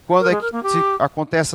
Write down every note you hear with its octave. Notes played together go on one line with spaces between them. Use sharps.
A#4
G#3
A#4
A#3
G4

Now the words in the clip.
quando é que acontece